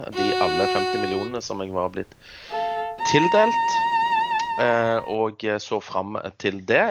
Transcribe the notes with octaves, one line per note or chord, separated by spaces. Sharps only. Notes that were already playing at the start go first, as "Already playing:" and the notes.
F#4 F#5
A4 F5
A#5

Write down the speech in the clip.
De alle 50 millionene som jeg var blitt tildelt. Eh, og så fram til det.